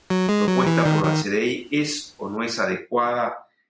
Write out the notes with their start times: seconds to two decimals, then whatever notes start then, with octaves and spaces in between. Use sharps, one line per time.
0.10 F#3
0.29 G#3
0.48 F#3
0.67 E3
0.85 D#3
1.04 D#3